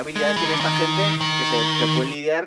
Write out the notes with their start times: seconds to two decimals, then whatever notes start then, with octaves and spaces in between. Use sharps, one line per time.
0.16 G#3
0.36 E3
0.45 D#3
0.53 D3
0.61 D#3
1.21 D#3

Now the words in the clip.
habilidades tiene esta gente que, se, que pueden lidiar